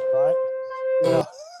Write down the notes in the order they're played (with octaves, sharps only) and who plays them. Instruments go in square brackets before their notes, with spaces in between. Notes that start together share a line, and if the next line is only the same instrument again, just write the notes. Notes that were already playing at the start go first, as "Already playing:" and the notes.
Already playing: [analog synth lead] C5
C5
[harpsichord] C3 E3